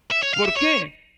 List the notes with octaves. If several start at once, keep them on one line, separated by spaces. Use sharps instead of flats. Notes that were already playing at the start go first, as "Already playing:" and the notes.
E5
C#5
F5
E5
C#5